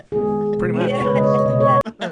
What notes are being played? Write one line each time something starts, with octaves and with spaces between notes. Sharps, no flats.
D#3 G#3 B3 G#4
B2 G#3 B3
C#5
C#3 G#3 B3 B4
D#5
C#5
B2 B3 D#5
C#5